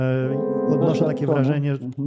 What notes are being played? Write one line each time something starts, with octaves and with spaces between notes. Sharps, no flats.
G#3 A3 B3 C4